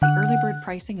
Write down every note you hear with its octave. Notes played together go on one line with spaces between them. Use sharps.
D3 F#5 F#6